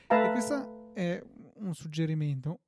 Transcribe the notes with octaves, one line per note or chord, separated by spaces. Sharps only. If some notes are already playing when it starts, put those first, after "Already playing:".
A3 B4 E5 F5 A5 A#5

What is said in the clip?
e questo è un suggerimento.